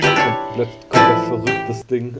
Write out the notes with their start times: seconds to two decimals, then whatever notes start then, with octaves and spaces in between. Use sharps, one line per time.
0.02 E4 F4 G4 B4
0.16 D4 C#5
0.93 A2 E3 F3 E4 B4 D5
1.47 G4